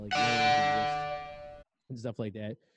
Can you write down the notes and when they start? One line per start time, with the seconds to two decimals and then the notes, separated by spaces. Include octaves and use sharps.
0.13 D5 F#5